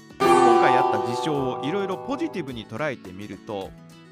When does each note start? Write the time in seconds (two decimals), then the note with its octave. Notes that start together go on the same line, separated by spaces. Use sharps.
0.20 B2 C4 F4 G4